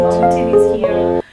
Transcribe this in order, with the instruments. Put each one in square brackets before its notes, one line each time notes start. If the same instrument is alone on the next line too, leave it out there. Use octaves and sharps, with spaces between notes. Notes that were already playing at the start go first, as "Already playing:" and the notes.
Already playing: [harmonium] F2 F3 [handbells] C5
[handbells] F5
G#4
[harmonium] G3
[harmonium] F2 F3 [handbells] C#5